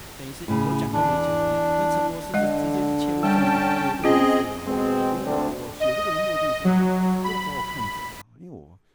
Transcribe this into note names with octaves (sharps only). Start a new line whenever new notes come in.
A2 C#3
E2 D4
D3 G#3 D#5 F#5
G3 C#4 G5 A5
C4 C#4 F4 G#4 D#5
B2 G#3 C4
D2 D3 C4 D4
D#5
F#3
B5